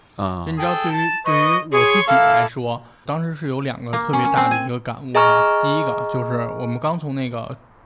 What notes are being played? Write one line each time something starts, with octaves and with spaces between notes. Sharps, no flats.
G#4 A4 G5
A5
B4 D#5 C#6
G#4 C#5 C6 C#6
A#3 E4 A4 F5
A#3
C#4
C#4
C4
G#5
G#4 D#5 G#5 A#5 C#6 F6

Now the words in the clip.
啊，就你知道，对于对于我自己来说，当时是有两个特别大的一个感悟哈。第一个就是我们刚从那个